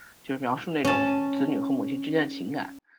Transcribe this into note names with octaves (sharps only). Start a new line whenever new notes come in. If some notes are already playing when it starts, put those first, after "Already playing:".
C#4 A5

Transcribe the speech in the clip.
就是描述那种子女和母亲之间的情感，